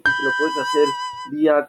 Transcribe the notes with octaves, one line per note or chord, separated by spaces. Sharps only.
B5 G6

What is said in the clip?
y que lo puedes hacer vía